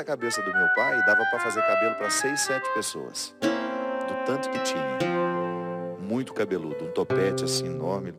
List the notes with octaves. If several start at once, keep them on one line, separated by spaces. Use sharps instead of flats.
A4
D#5
F#5
B5
F#5
G5
F4
E5
D#4
G#5
G4
C5
A#3 C4 C#4 E4
E5
F3
C3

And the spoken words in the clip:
a cabeça do meu pai, dava para fazer cabelo para seis, sete pessoas. Do tanto que tinha muito cabeludo, um topete assim enorme, ele